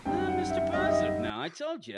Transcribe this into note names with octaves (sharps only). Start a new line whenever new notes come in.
F#2 D3 G3 C4 D#4 G5
F#5
E5
F#2 D3 G3 C4 D#4 D#5
E5
D#5